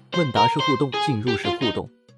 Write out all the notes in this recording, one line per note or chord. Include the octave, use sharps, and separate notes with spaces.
C5
A#4
C5
G#4
G4
F4
D#4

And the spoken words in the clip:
问答式互动、进入式互动